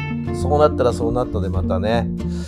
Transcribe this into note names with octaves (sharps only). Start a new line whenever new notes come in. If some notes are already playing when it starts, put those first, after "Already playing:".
Already playing: D3
A#3
F2
D4
D4
F2
A#3
F3
F3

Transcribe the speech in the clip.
そうなったらそうなったでまたね、